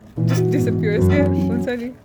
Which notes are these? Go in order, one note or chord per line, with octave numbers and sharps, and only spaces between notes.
A#2 E3
F#4
G#2 B3
E3
F#2 F#4
C#4
F#3